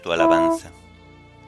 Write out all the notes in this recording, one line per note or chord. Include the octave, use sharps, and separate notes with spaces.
E4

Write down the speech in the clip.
tu alabanza.